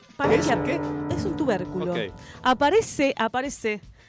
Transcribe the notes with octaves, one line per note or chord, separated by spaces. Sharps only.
F1 D3 G#4 B4 F5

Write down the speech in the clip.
¿para ¿Qué es qué? Es un tubérculo. Ok. Aparece, aparece